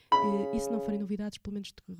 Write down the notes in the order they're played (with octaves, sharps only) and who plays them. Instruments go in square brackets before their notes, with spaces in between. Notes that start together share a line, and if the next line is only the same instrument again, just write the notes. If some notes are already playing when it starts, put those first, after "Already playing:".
[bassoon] C#3 [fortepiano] B5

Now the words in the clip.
Uh, e se não forem novidades, pelo menos